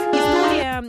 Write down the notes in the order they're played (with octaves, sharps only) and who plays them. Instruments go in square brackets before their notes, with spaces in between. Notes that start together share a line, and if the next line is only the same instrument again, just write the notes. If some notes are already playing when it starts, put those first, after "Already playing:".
Already playing: [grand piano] F4 G#4
[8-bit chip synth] D4
F4
D#4